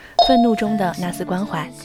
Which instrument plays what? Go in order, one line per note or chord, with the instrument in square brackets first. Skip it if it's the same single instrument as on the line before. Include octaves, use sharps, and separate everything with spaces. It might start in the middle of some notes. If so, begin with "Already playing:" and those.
[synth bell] F5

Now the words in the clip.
愤怒中的那丝关怀，